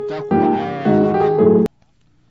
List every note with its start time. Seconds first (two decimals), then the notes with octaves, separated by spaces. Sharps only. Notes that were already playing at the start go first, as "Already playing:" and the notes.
Already playing: G#4
0.31 G#2 F3 A#3 G4
0.85 G#2 D#3 G#3 F#4
1.03 F#4
1.14 G4
1.20 G#4
1.38 A2 F#3 A3 G#4